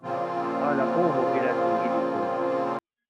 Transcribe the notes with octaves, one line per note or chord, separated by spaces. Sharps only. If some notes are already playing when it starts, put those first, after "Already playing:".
A#2 C#3 F3 A#3 C4 F4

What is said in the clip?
قال قوموا إلى سيدكم.